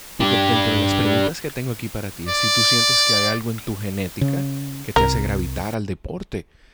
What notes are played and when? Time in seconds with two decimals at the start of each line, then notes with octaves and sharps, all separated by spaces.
0.20 D4 G4
2.29 D5
4.21 C#3
4.96 C2 A#4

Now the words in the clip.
Porque dentro de las preguntas que tengo aquí para ti es si tú sientes que hay algo en tu genética que te hace gravitar al deporte